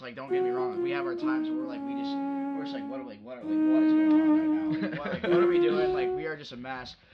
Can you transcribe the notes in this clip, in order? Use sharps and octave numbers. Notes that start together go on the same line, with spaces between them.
F#4
F4
D#4
C#4
D#4
F4
F#4